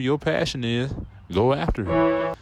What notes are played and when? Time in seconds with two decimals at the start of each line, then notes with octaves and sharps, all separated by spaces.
1.87 E3 C#5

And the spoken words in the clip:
your passion is, go after it